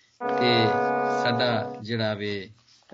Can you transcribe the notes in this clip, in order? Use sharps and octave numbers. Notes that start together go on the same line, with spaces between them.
C#3 G#3 A#3 B3